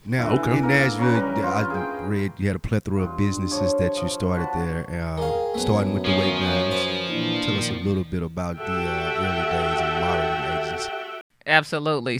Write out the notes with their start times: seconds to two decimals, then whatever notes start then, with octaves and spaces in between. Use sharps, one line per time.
0.19 D3 E3 E4
0.63 A#3 A#4
0.99 C#4 A#4 B4
1.15 G3 A#4 B4
1.43 F4
1.70 G#4 G5
2.96 G2 F4
3.51 F3 C#5
3.97 F3
4.36 D4 F#4 B4 A5
5.18 D#3 G#4 F5
5.54 F#2 A3 B3
6.05 F3 C#5 G#5 D#6
6.71 B4 C5
7.09 A#2 E3 D4
7.46 A#2 D#3
8.60 F#4 G4 A4 E5 F#5 G5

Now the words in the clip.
Now, Okay. in Nashville, I read you had a plethora of businesses that you started there, um, starting with the Wet Dimes. Tell us a little bit about the uh, early days in modeling agency. Absolutely.